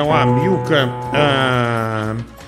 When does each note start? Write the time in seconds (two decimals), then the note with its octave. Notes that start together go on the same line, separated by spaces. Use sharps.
0.10 B2 B3
1.13 B3
1.16 A#2 A#3